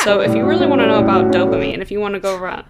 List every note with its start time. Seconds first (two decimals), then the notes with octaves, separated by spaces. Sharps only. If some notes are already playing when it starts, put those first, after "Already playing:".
0.08 G3
0.25 A2
0.43 F#4
0.60 C#4
0.78 G3
0.96 A2
1.13 F#4
1.30 C#4
1.48 A3